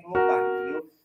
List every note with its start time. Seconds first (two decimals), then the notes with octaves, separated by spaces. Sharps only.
0.15 F#4 A#4